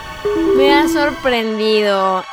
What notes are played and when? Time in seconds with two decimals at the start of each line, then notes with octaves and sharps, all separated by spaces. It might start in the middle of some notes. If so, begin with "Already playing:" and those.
0.25 G#4
0.36 E4
0.46 G4
0.57 G4
0.68 E4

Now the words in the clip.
Me ha sorprendido.